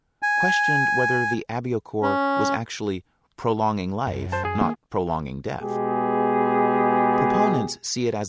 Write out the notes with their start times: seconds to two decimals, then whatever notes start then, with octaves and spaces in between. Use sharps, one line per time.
0.22 G#5
2.02 C#4
4.07 F#2
4.32 C5 A5
4.45 G#4
4.61 D#3 A#3
5.61 B2 G#3 B3 G4 G#4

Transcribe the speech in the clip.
questioned whether the AbioCor was actually prolonging life, not prolonging death. Proponents see it as